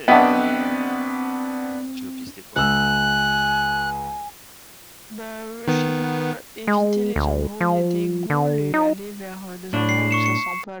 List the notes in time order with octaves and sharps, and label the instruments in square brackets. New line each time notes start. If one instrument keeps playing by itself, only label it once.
[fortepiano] B1 E5 G5 [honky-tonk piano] B3 D4 [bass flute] C4 [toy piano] D#5 F#5
[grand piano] C#2 E6 [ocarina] G#5 [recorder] F#6
[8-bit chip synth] D#3 B3
[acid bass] G#3
D2
F3
D3
D#4
[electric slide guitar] A2 D4
[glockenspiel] C7
C#6 C#7 E7
C#7